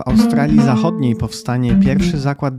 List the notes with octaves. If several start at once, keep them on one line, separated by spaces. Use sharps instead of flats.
A3
A#3
A3
A#3
A3
G3
G3
F3
D3